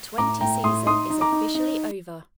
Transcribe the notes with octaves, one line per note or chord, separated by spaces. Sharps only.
A2 A#5 D6
A2 G5 A#5
A2 C6 D#6
D#4 C6 D#6
D#4
A#5 D6
D#4
D#4